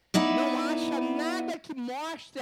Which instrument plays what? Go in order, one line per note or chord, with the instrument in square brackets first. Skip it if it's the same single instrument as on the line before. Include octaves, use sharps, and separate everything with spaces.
[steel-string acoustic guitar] B3 D#4 E4 D5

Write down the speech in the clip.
não acha nada que mostre